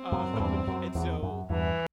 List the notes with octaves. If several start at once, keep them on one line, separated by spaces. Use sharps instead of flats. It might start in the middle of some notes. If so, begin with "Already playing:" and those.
Already playing: C4
F#2
A2
E2 G2
F#2
E2
F#2
E2 G2 E3